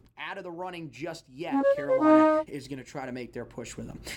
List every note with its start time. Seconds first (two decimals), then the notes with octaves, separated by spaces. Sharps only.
1.51 C#4
1.63 C#5
1.75 D5
1.87 C5
1.99 D#4